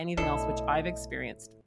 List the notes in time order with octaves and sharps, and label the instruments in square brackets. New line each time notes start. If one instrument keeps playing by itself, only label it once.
[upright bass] B1 A3 [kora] A2 E4 [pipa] D4 A4 [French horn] D#5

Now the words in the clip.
anything else which I've experienced,